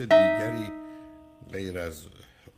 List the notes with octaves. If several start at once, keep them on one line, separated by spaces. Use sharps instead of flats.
D#4 E5